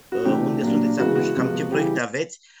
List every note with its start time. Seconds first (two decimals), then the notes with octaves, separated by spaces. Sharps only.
0.12 F#4
0.25 C3 E3 A3 D4 G4
0.62 A#2 F#3 A#3 D4
0.99 C#3 E3 G#3 B3 F#4
1.15 F#4
1.36 C3 F3 G#3 B3
1.72 C#3 E3 G3 G4